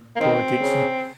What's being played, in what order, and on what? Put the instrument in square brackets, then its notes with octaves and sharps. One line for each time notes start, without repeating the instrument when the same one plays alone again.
[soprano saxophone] A#3
[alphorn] D#3 [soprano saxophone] C4
[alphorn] C#3